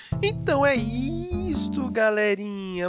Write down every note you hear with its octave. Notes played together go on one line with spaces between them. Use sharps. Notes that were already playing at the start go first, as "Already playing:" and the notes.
F1 A2 C3 E3
F#1 C#3 A#3
D#1 F2 G#3
F2 G3 A3 D4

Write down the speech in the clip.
Então é isto, galerinha.